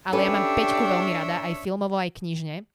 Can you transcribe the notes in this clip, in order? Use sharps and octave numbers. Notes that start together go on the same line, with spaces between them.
C#4 D4 G4 A4 B4 C#5 E5